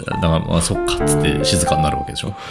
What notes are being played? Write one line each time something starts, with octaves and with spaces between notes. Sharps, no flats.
A5
F4
D2
C5
G5